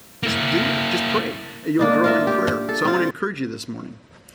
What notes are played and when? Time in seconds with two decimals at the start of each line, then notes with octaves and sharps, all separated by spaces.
0.23 A#3 E4
1.79 A#3 D4 D#4
2.04 F4 A#4 E5
2.27 G4
2.69 A4
2.85 C4 F4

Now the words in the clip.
Just do it. Just pray. You'll grow in prayer. So I want to encourage you this morning.